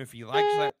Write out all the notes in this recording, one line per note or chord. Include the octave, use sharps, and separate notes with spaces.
G#4